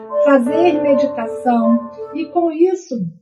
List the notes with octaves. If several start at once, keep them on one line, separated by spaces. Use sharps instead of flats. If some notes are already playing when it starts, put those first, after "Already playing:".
Already playing: A3
D5 C6
D4 A4
C4
D4
D5 C6
A4
D5 C6
A4